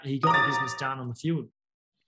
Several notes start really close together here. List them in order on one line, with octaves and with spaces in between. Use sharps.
D#6 A#5 D6 A6